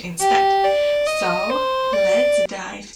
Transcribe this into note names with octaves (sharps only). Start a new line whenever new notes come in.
G4
D5
D#5
C5
D5